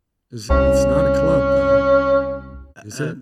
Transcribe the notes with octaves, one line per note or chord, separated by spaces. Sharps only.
C2 C#4